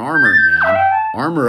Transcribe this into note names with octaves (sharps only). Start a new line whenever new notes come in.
G6
A6
G6
G6
E5
G5
A5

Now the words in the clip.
armor, man. Armor